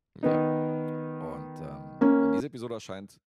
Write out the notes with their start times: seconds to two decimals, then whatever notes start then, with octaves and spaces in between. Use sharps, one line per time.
0.23 D#3 B3 D#4
2.01 A#3 C#4